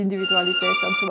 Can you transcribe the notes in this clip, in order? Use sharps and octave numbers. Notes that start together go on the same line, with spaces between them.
F6
D6